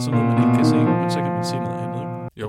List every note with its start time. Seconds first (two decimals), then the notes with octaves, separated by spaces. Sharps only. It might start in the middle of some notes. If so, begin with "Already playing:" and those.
Already playing: B2
0.12 A#2
0.37 B2
0.62 D#3
0.86 F3